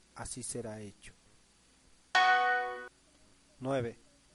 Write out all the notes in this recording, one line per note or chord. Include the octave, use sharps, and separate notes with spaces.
B3 F#4 C#6